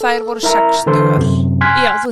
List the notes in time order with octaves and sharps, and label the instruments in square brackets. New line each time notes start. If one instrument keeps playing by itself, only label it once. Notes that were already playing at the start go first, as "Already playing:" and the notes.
[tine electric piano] A4
E4 A#4 E5 A#5
D3 E3 A4 C5 C6
F#2 C3
G#5 C6 F6 F#6 G#6 B6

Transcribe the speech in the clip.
þær voru sextugar. Já, þú